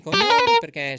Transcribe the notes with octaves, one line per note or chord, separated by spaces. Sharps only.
G4
G#4
A#4
B4
A#4